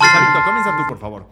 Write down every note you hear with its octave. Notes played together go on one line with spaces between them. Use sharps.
A5 C6 F6 A6 C7